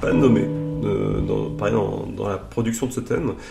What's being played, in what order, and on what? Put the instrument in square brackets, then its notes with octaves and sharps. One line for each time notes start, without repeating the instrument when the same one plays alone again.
[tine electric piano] D#3 D4 B4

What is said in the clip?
pas nommée, dans, pareil, dans, la production de ce thème,